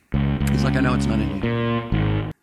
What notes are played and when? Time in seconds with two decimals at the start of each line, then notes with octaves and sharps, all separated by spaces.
0.14 C#2
0.40 C#2
1.43 A#2
1.92 G#1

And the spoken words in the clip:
He's like, I know it's not in you.